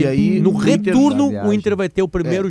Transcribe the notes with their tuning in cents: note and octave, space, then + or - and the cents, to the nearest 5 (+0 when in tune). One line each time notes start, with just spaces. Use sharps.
G#3 +0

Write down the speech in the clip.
e aí, no retorno, Inter... o Inter vai ter o primeiro é.